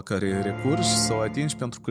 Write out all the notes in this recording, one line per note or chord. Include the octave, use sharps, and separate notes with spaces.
D2 A2 F3 F5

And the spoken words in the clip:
care recurgi să o atingi pentru că